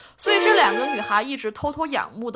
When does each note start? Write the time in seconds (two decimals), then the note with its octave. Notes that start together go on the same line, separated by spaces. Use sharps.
0.23 F4 A4 A#4 D5
0.59 G#5